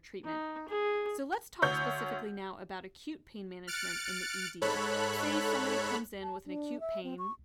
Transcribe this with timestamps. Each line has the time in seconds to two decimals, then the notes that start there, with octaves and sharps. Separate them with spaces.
0.24 D#4
0.68 G#4
1.62 D2 C#5 G6
3.67 F6 F#6 A6 C#7 D7
4.61 G#2 A4 C#5 B5 F#6
6.23 A5
6.46 D4
6.80 E5
7.03 C4
7.18 C#6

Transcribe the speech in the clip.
treatment. So let's talk specifically now about acute pain management in the ED. Say somebody comes in with an acute pain,